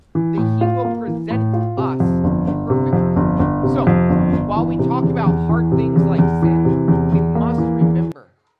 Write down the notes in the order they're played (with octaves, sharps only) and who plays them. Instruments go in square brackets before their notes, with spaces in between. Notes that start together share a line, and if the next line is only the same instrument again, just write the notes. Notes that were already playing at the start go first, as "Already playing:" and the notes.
[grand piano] E3
A2
F4
A#3
E3
A2
F4
C3
F2
G1
G1
C3
F2
G1
G1
C3
F2
G1
G1
E3
C3
E2
E2
E3
C3
E2
E2
E3
C3
E2
E2
A#3
E3
E2